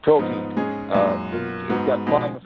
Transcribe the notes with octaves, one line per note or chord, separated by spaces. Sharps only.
G#2 F3 B3 D#4
G#3 C#4 G#4
F#2 A#2 G#3 D#4
B2 A#3 F4
G#2 G#3 B3 F#4 B4
B2 F3 G#3 D#4